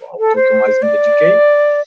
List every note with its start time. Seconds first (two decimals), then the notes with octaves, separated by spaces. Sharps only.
0.19 A4
0.35 C5
0.82 D5